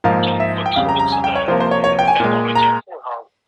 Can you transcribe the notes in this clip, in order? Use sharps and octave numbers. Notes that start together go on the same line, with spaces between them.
G#2 F3 A#3 F5
E5
G5
F2 C#3 G3 F5
A#5
A#5
G#5
G5
C#5
C3 F3 A#3 C5
C5
C#5
C#5
G5
G#5
A#2 G#3
A#5